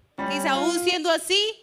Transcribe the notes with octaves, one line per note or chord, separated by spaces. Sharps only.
G3 C#4
F4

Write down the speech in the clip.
Porque dice, aún siendo así,